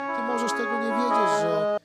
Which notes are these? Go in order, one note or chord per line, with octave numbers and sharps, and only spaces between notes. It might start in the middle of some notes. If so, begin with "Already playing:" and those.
Already playing: C#4 C#5
E4
G#4
C#4
C#4
E4
G#4 D#5
G#3
G#3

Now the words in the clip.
Ty możesz tego nie wiedzieć, że,